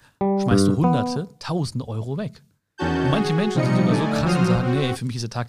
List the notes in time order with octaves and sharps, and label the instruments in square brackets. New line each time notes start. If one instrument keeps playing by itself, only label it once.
[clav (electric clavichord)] G3
G2
B3
[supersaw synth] E2 D#3 C#4 F#4 A5 G6
F#4 G#4
C3 F3 G3 D#4 D#5 C#7
D3 A3 D#4 D5 G#5
F3 F#3 F#4 C5 D#6 F6
C4 F#4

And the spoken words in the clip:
schmeißt du Hunderte, Tausende Euro weg. Und manche Menschen sind sogar so krass und sagen, nee, für mich ist der Tag